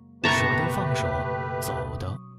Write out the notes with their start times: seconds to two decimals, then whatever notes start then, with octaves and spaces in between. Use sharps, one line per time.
0.24 F#1 B2 A3 G4 B4 A5 A#5 C#6